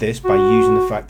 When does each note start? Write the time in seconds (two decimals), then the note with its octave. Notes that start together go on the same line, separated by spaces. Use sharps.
0.25 F#4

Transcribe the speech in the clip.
this by using the fact